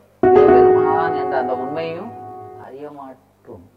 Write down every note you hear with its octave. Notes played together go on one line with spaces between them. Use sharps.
F#4
G#4
F#4